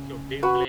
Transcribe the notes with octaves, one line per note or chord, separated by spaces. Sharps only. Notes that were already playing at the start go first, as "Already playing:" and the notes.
Already playing: C#3
F#4 B4